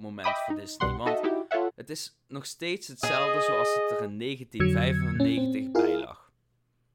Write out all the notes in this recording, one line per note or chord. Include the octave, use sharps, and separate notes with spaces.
D#5 E5 G5 B5 D6 D#6
D#4
C2 B2 G3 F#5 C6
D#4 F#4 A4 D#5 E5
D#4 E4 F#4 G4
F4 A4 C#5 E5 F#5
G#4 D#5
F2 D3 F#3 E6 G#6 C#7
A#2 C#4
C4
E4 F4 G#4 A#4 F5